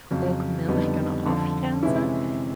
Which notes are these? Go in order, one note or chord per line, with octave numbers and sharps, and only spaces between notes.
F2 C#3 F#3
F2 D3 G3 B3 D#4
F2 D3 F3
C3 E3 G#3 C#4 E4